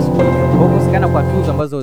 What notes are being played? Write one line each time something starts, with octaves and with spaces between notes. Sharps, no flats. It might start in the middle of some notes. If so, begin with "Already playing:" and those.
Already playing: F1 F2 D3 B4
F1 C5
F2 D3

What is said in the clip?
siku hizi. Kwa hiyo kukosekana kwa tuzo ambazo